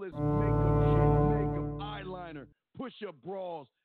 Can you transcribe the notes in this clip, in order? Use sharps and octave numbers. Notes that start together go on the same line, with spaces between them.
A1 D3